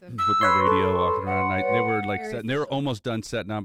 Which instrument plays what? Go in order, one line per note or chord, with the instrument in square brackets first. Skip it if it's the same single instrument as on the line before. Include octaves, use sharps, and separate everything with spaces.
[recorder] E6
[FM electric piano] B4 C#5 C6
[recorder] A4
F#5